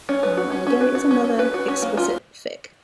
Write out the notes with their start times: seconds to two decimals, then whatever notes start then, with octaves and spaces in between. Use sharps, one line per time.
0.09 C#4
0.23 B4
0.37 F#4
0.52 C#4
0.67 C#4
0.81 B4
0.95 F#4
1.11 C#4
1.24 C#4
1.39 B4
1.54 F#4
1.68 C#4
1.82 A#3
1.97 F4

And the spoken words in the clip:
Um, and again, it is another explicit fic.